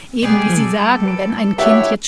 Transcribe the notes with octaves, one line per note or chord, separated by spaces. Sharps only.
G3 B3 G#4
A4
B4 D7
D4 E4 F#4 G4 B4 C#5 E5